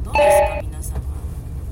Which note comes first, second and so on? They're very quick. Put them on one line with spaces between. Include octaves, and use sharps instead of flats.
A5 D5 G#5 D#5